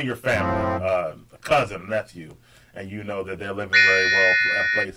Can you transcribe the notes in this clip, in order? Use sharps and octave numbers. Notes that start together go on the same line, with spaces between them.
F#2 A2 F3 C4
F#6 A6 A#6 C7 D7 D#7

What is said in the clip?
in your family, uh, a cousin, a nephew, and you know that they're living very well pl- place,